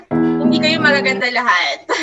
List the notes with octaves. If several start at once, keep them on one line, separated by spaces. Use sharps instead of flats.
E2 E4
B2 A3
C2